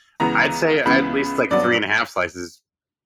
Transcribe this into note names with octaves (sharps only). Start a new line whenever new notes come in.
C#2 C#3 E3 B3 A#5
C#2 C#3 E3 B3 B5
G2 F#3 B3 D5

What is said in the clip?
I'd say at least like three and a half slices,